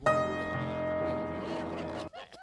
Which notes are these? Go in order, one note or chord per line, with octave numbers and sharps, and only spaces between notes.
F1 D#5 D#6
F1
E2
E2